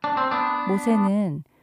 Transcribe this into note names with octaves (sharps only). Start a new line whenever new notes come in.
D4
C4
B3 D4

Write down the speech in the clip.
모세는